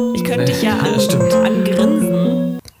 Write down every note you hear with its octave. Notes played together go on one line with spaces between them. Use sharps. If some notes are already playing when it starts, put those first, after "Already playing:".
Already playing: A#3 B4
F3
C#4
A3
G#3 A#4
C5
F3 C#5
C5
A3 C5
F#3
A3 C#5
F3
B3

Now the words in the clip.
Ich könnte Nee, dich ja ja, an, stimmt. angrinsen.